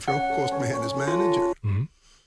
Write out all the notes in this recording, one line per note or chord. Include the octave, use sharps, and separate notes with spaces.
C#4 F#5
A4
C#4
C#4
A4
F4
A4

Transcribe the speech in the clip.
frukost med hennes manager.